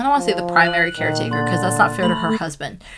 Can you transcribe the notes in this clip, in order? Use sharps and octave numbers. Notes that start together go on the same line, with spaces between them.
F3
F#6 F#7
A#2 D#3
D3 C6 A6
A3 B5 F#7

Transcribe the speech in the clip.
don't want to say the primary caretaker because that's not fair to her husband.